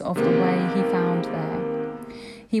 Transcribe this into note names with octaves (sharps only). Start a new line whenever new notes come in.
C3 D#3 G#3 A#3 B3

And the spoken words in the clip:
of the way he found there. He